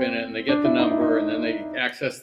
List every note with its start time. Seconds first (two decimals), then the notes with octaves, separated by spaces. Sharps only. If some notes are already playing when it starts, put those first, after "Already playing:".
Already playing: C4
0.49 D4
0.65 E4
0.80 D#4
0.90 E4
1.01 D#4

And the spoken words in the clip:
in it and they get the number and then they access